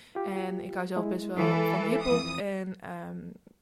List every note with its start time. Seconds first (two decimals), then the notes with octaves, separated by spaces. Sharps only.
0.15 F4 G4
0.96 G#3 E4
1.38 E3 A4
2.02 F2 D#6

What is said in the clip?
En ik hou zelf best wel van hip-hop. En um,